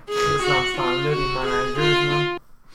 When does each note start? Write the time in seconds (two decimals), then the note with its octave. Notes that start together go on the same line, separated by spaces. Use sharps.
0.09 G#4
0.43 F#4
0.77 F4
1.11 F#4
1.45 G#4
1.79 F4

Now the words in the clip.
crise dans ce temps-là, des managers, man.